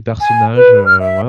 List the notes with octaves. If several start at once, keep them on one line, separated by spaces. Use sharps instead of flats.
G#5
B4
F6
E5